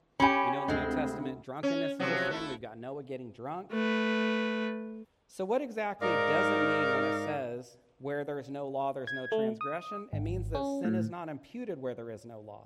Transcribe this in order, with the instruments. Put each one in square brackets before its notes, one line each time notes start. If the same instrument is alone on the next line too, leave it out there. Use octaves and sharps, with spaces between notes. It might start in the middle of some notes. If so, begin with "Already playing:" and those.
[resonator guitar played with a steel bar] C#4 G4 [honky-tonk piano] G#5 B5
[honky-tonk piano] D2 C3 [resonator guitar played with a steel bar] G#3 C4
[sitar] C#4
C3 F3 F#3
A3 E4
[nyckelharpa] A3 B4
[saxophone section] G#2 D#4 A#4 D5 F5
[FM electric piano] G#6
A3
D#6
G#1
C#4
A2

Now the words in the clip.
We know in the New Testament drunkenness is a sin. We've got Noah getting drunk. So, what exactly does it mean when it says, where there is no law, there's no transgression? It means that sin is not imputed where there is no law.